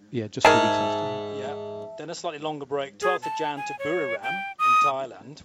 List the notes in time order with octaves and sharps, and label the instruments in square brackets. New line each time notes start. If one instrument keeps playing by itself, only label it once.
[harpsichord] G#2 [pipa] G#4 A#4 G#5 [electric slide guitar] E5 A5
[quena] G#4
A5
G#5
C#5
G5
D#6